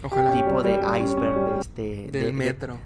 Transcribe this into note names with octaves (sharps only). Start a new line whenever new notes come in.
G4
C#4
G3
G3
G3
C#4
C#4
G3